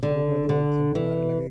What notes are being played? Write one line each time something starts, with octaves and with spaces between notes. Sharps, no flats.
D3
D3
E3